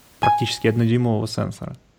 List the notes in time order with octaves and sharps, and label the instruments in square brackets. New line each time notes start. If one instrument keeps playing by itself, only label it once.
[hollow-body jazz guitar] G#5